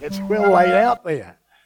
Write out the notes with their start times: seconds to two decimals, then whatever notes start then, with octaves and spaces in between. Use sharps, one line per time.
0.09 G3
0.40 F5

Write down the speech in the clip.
It's well laid out there.